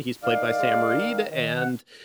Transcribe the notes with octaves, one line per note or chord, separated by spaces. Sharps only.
D#3 D5 F5
G#3
D#3
D#3
F#5